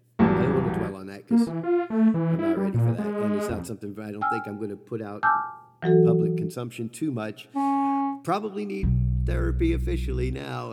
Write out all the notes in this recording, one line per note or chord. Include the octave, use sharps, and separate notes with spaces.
G#1 E2 F#3 G3 B3 A5
A#3
E3
F4
A3
E3
E4
G3
A#2
G#3
F2
G5 G#5 E6 F6
G#5 A5 D6 E6 F6 G6
E3 F#3 F#4 A4
C#4
B1 F#3